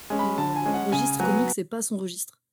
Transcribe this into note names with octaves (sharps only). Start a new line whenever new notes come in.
G#3 C#4
B5
D3 A5
G#5
G#3 C#4
F#5
C#3 G#5
F#3 B3 G#5